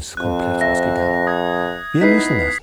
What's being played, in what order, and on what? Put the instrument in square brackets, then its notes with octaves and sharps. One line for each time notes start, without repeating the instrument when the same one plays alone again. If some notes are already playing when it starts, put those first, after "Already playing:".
[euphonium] F2 [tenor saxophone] C4 [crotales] F#6
[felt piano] E5 [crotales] A#6
[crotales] D#6 G#6 A#6
[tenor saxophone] B3 [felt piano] D#4 E4 B4 [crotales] B6 C7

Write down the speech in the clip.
ist komplett rausgegangen. Wir müssen das